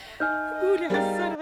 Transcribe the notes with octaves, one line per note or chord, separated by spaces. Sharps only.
D#4 G#5 F6 G6
D#5
G3 D#4 G#4 A#4 F5 G5 A6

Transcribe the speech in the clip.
قولي على الزرع